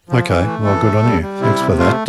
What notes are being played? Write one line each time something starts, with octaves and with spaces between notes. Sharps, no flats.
F3
E3
A3
E3 A4
A3
G3
G3
C3 E4
C3
A3 F4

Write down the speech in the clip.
Okay, well, good on you. Thanks for that.